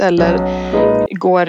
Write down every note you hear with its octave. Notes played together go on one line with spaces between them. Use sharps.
B1 B2 F#3 C#4
A#2 G#3 D#4 G#4 B4